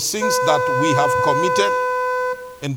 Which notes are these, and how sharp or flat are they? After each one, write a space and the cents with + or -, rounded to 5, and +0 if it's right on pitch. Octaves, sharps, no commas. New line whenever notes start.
B4 +30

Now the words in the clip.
sins that we have committed in